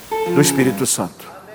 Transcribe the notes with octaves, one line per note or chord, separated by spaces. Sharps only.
A4
F3
C#3
G2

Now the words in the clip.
do Espírito Santo.